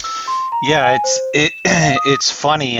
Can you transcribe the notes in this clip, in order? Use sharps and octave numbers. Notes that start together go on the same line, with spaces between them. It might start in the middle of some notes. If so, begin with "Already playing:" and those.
E6
C6
A#5
G#5
C5
E7
D5
F5
D#6